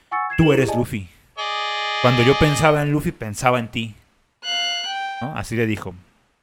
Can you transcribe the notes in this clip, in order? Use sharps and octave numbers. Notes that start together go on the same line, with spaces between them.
F#5 G#5 C#6 E6 A6 C#7
G#6 C7 E7
E4 G#4 B4 E7 F#7
E4 G4 G#4
D5 D#5 G#5 A5
G#4 D5 D#5
F5 F#6
G5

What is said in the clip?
tú eres Luffy. Cuando yo pensaba en Luffy, pensaba en ti. ¿No? Así le dijo.